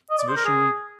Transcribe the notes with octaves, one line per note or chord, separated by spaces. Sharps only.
D#5
D5
C5
A#4
G#4